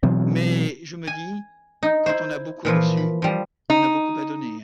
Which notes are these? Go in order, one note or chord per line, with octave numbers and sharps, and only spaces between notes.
B2 E3 F#3 C4
G#5
D#4
E4 C5
A#2 E3 F3
B5
F3 G3
D#4